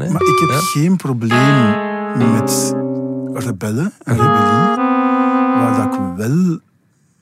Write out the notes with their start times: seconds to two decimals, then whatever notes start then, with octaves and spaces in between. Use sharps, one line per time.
0.21 F#4 D6
1.31 G#3 A3 G#4
2.20 C3 C#4 D4
4.19 A#3 G#4
4.76 B3 C4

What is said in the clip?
Hè? Maar ik heb Ja? geen probleem met rebellen en Mhm. rebellie. Waar dat ik wel